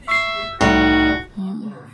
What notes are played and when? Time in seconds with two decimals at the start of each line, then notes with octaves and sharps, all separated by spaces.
0.08 E5 C#6 C7
0.61 C2 A2 G3 D#4 F#4 D5